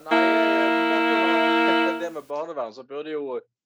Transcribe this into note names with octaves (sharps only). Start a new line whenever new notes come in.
A#3 E4